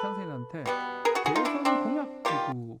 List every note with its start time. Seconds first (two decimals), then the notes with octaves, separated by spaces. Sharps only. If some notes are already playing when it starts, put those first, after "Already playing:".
Already playing: A4 B4
0.66 B2 G3 B3
1.05 G#4 A#4
1.15 F#4 G#4
1.26 F#4 G#4
1.35 D#4 F4
1.45 D4 E4
1.65 C4 D4
2.25 D#3 G3 A#3 F4 G4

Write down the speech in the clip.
당선인한테 대선 공약기구